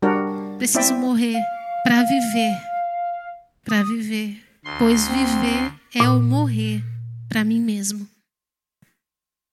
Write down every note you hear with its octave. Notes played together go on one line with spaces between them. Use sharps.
G3 D4 F#4 A#4
C4 E4 D5 E5 G5
F5
D#6
D2 C6
C4
A#2 D6